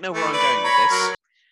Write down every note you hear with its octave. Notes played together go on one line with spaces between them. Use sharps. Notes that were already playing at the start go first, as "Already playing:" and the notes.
E3 A3
B4 D5
C#5 A#5 B5
F#3 A#4 F6